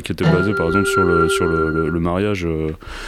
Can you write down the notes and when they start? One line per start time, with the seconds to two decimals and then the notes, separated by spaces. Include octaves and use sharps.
0.23 D3 E3 G4 F6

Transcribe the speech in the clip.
qui était basée, par exemple, sur le, sur le, le- le mariage, euh,